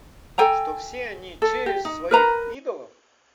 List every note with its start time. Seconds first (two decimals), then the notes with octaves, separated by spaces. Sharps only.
0.38 A4 G5 G#5 A#5
1.42 A4
1.66 G4
1.85 D#4
2.11 A#4 B4 A#5